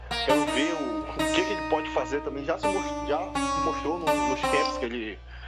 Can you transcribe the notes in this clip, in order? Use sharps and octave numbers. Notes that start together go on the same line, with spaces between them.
A#3
D4
D#4
D#4
D4
C#4
D4
C4